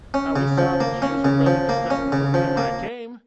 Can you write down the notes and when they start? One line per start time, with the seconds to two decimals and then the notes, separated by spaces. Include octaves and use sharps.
0.14 C#4
0.36 C#3
0.58 F3
0.80 A#3
1.02 C#4
1.25 C#3
1.46 F3
1.69 A#3
1.90 C#4
2.12 C#3
2.34 F3
2.57 A#3